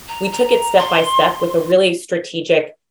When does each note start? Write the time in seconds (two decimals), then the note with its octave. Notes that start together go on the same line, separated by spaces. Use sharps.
0.08 A#5
0.32 A#5
0.78 C6